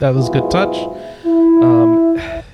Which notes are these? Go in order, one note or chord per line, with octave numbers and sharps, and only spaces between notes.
G#2 B2 F#3 E4 F4 G#4
E4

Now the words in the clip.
That was a good touch. Um,